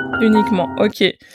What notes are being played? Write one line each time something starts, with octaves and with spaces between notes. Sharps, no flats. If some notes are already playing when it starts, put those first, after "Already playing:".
Already playing: C3 F#6
F6
A#5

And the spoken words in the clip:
Uniquement, ok.